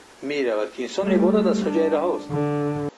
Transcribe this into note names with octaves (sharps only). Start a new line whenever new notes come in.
G3 A3
D4
D3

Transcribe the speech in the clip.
می‌رود که انسان عبارت از حجیره هاست.